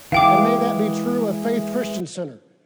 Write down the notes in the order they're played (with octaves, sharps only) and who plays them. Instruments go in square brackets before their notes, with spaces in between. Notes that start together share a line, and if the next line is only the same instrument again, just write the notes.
[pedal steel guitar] E3 G#3 [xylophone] F5 G5 D6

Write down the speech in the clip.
and may that be true of Faith Christian Center,